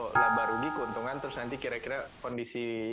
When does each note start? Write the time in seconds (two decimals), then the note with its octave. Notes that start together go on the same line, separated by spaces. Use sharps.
0.15 G5 G#5 A#5 D#6 F6 G#6